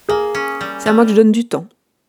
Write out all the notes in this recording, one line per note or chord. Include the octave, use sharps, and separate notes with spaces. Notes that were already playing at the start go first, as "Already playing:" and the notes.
A#3 G#4
C#4
G3
G3